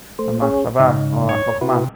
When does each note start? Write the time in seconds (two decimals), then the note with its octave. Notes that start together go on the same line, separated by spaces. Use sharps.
0.19 A3 C5
0.42 C#4 G#4 C#5
0.79 G#2 C#3 D#4
1.29 C#5
1.61 C3 E4 F#4 B4